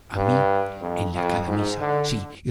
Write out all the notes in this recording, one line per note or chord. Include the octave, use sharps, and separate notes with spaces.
G2
F2
F2
G#2
D3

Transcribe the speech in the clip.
a mí en la cada misa. Sí, y